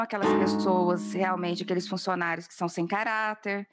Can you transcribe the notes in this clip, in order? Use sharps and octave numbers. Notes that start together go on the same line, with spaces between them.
G#3 D4 D#4 F#4 A4 G#5